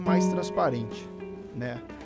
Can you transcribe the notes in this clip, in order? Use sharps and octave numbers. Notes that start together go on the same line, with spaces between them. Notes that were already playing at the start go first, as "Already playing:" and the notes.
F#3 G#3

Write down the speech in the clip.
mais transparente, né?